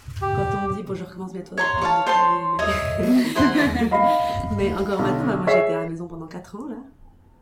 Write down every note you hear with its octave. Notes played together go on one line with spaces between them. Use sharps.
G4
C#5 A#5 C6
C#5 F5 A5
C5 C#5 A5 C6
C#5 D#5 E5 D#6
E4 C5 F#5 C6
D#5 F5 B5
B1 D3
G#4 C#5 E5 B6 C7